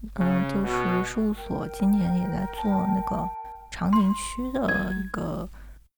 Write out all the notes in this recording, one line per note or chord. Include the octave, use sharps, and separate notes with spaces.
C#3
B2
A#4 G5
A5
C6
G#6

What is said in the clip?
嗯、呃就是事务所今年也在做那个长宁区的一嗯个